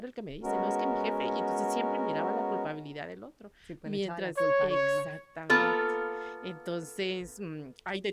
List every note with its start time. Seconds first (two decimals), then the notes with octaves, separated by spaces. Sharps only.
0.43 G#3 B3 C#4 F#4 A#4
4.36 C#5
4.71 C#5
5.49 A#3 B3 F4 A4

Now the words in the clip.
era el que me dice, no es que mi jefe, y entonces siempre miraba la culpabilidad del otro. Pues, mientras, exactamente. Entonces, mm, hay de